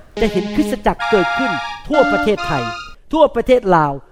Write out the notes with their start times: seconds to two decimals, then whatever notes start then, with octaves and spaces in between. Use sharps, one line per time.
0.17 G#3
1.00 F5 G#5 A#5 D6
1.94 D4 F5
2.38 F4 D#6 F6